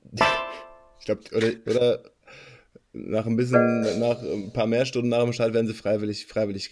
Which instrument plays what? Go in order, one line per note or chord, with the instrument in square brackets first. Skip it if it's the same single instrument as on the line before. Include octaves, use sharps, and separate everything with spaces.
[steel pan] C5 E5 A5 B5 C6 D6
[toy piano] G#4 B4 D5 D#5 F#5